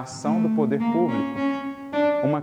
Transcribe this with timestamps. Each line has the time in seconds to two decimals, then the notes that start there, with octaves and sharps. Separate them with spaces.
0.24 A3
0.80 A#3
1.08 C#4
1.35 C#4
1.93 D4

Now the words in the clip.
ação do poder público, uma